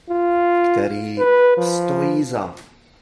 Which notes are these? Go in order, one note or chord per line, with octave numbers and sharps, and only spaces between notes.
F4
B4
F3